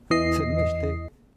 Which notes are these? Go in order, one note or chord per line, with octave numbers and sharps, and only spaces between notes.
E2 E3 D#5 C7